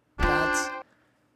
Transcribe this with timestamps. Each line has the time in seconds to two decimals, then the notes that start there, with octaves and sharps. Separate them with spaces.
0.19 C#4 D4 F4 C5 G5